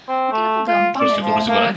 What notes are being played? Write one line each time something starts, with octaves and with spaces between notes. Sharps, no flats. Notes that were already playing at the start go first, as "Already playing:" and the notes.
C4
A3
F4
D5
F3
A#3